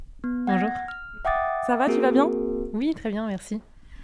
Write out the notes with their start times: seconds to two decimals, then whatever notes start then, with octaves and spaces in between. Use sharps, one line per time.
0.24 B3
0.47 F#5 G#6 A#6
0.88 F6
1.25 E5 F#5 G5 D6 D#6 A6
1.87 A#3 C4 F#4 G#4 A#4